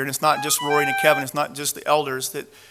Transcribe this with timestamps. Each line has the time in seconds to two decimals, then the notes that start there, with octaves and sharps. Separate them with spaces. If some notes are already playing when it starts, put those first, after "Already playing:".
0.24 E6
0.36 G#5
0.47 D#6
0.58 B5
0.70 G5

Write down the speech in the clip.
And it's not just Rory and Kevin, it's not just the elders, that